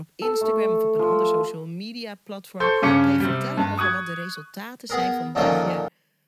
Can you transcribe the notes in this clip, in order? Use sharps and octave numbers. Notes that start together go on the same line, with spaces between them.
A4
A3
F3
A4 C5 C6 C#6 G6
G2 C#3 C#4 D6 C#7
C3 G3
G2
C#6 D#6 F#6 G#6
B3 G#4 A#4
F#2 A#2 D3 D#3 F3 C#4